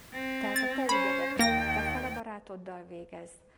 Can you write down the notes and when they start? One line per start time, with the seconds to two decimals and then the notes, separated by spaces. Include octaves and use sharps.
0.13 C4
0.56 A6
0.89 C#4 C5 B5
1.39 D#2 A#3 G5 A#6